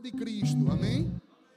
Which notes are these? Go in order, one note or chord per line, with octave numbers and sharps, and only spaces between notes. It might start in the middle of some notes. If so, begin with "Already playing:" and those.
C4
D3 D#3 B3
B1 A2 D#3 F#3
A1 B2 F3
C2